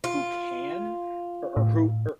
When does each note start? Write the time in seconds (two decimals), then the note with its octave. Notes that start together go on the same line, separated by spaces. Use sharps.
0.04 F4
1.57 A2